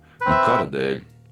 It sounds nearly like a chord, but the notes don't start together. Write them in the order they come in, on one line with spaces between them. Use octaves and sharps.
B4 C4 E5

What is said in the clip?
un kara dēļ.